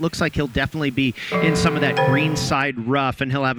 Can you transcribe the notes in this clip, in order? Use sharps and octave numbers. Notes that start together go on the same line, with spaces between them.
C3 F3 F#3 A4
D3 C5 G5